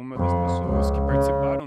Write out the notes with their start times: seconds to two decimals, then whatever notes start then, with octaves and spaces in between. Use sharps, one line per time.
0.17 F2
0.65 C#2
1.09 C#3